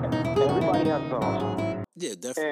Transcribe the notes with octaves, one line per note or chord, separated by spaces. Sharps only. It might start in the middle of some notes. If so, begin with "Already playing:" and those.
Already playing: E1 D#2 C#3 E3
D#4
E4
G#4
F#1 F#2 D#3 F#4
E4
D#4
D#4
A1 G#2 F#3 E4
G#4
E4